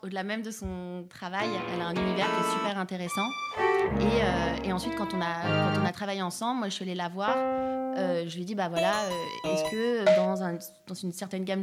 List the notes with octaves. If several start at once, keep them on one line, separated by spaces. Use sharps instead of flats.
A#2 D3 F4
E2 A2 F3
F#3 G#3 A#3 C#4 E4
F3 A3 A#3 A4 B5 E6
D6
F#4 G4 A4
C#2 A#2 A#3
E4
G#2 D#3 G4 F6
C4
E4
D5
B5
D#3
B5
D#5